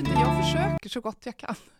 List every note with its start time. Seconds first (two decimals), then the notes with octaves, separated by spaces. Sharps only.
0.05 D2 D3 F3 E4
0.16 D4
0.25 E4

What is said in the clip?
inte, jag försöker så gott jag kan.